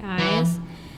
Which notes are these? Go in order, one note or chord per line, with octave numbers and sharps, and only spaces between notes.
E3